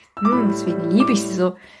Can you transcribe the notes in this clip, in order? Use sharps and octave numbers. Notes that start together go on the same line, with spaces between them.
E6
D6
A2 G3 B5
A2 G3
A2 G3 D6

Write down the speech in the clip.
Hm, deswegen liebe ich sie so.